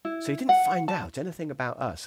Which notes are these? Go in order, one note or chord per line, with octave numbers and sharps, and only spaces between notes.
E4
F#5
A5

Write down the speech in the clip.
So he didn't find out anything about us.